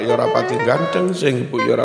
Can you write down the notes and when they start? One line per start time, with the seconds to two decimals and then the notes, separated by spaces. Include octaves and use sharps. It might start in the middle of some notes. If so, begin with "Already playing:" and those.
0.09 A4
0.26 A4
0.35 F4
0.42 F#4
0.51 A4
0.59 A#4
0.76 C#5
1.58 C5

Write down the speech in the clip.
ya ora pati ganteng, sing ibu ya ora